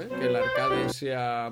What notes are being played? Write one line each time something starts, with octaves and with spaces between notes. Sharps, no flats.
B2 F#3 C4 C5
B4
C5
D5
A2 F#3 B3 D4 G4